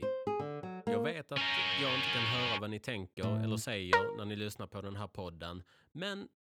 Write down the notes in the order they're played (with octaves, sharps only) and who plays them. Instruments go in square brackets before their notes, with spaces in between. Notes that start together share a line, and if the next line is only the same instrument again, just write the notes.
[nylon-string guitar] C5
G#4
D3
F#3
A#3
[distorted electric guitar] C#4 A#4
[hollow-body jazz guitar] A2
[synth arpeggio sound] A#4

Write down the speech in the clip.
Okay. Jag vet att jag inte kan höra vad ni tänker eller säger när ni lyssnar på den här podden, men